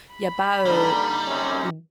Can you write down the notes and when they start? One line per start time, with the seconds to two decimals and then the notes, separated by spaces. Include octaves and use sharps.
0.12 B5
0.65 G2 D3 G3 A#3 D#4
1.28 F#2 C3 C#4